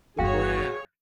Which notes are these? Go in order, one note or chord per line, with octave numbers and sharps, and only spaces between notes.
G1 E2 F#4 G#4 C#5 F5 G5